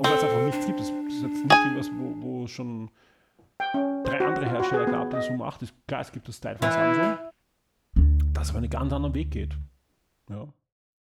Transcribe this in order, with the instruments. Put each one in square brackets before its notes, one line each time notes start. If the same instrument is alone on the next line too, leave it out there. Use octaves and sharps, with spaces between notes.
[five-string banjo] C4 [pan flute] A4
[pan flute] D4
[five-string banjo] G#4 G#5
[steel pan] G5
C#4
C5
F#4
F4
F#4
G#4
B3
D#5
[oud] E3 [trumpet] E4
[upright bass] D2 D4